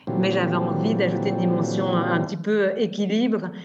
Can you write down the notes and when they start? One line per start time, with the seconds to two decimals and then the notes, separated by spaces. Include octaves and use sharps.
0.07 A#2 D3 E3 F#3 G3 C4